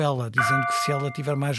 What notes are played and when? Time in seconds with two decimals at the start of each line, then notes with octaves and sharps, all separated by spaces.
0.38 F5 D6 F#6